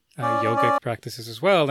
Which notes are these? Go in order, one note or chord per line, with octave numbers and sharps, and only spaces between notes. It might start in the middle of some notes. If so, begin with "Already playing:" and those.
C#4 D5
C#4
D5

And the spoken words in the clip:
uh, yogic practices as well.